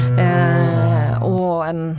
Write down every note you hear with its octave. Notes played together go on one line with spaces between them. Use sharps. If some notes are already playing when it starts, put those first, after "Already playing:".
Already playing: B2
C3
A#2